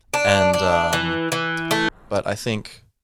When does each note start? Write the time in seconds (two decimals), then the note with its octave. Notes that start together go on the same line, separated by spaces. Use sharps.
0.14 D4
0.54 D4
0.93 E3
1.32 E3
1.71 A3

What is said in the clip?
and um, but I think